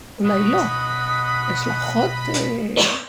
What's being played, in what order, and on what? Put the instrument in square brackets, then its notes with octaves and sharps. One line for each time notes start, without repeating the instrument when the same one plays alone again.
[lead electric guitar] B2 C#5 [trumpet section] D#5 B5 [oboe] F#5 [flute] D#6